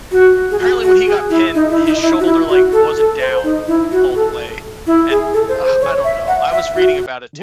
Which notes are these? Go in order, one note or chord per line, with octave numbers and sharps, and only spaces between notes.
F#4
G#4
F#4
F#4
G#4
E4
D#4
E4
D#4
E4
F#4
E4
F#4
A4
A4
C5
D#4
E4
F#4
A4
E4
G#4
A4
C5
C5
C#5
E5
F#5
E5
F#4